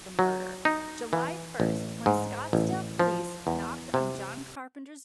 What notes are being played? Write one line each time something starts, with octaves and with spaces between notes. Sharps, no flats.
F#3
D#4
E3
A1
G#2
A1
F3
E2
C3